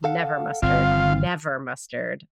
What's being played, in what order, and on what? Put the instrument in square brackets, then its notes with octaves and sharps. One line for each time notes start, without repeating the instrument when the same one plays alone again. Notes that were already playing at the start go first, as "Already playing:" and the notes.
[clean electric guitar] A4 F5 F#5
[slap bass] G1 [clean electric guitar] C4 [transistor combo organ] F4